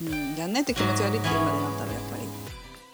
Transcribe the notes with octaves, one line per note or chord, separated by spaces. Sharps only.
G5
G#2 F#3 F#4
E3 B3 C#4